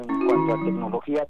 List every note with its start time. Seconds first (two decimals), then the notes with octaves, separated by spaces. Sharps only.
0.09 C#4 E4
0.21 F#4
0.32 D#3 E4
0.49 E4
0.61 F#3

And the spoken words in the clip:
en cuanto a tecnología,